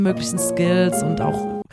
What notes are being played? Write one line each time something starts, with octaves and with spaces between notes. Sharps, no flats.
A#2 D#5
F3 C#5
A#2 C#5
G#3 F5
G#3 G5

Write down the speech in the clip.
möglichen Skills und auch